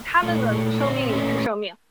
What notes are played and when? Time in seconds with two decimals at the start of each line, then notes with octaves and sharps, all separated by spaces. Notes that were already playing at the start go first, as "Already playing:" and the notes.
0.23 A#2 A3
0.52 A3
0.80 C4
1.09 A#2 A3 C#4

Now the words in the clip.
他们的生命也是生命。